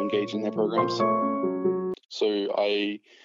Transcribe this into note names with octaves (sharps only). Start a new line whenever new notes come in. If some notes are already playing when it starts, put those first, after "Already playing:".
Already playing: C#5 C#6
A#2
A3
F3
A#2 C5 C6
A3 C#5 C#6
C#4
F#3
F#3